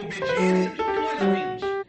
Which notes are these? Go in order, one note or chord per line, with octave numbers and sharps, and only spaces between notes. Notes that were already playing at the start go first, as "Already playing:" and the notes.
C5
B4
F#3 A4
A4
G4
A4
G3 F#4
G4